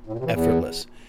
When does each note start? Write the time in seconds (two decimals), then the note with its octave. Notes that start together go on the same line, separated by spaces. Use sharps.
0.06 A2
0.13 A#2
0.19 C3
0.25 E3
0.31 E2